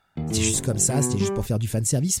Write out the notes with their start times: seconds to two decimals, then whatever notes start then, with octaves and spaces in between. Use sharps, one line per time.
0.17 D#2
0.30 A2
0.53 F#1
0.90 B2
1.20 G3